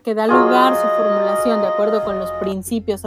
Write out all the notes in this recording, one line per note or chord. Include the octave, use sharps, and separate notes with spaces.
F#3 F4 G#4 D#5